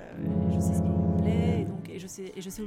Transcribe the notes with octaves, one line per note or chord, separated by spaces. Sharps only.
F2 G#2 C#3 E3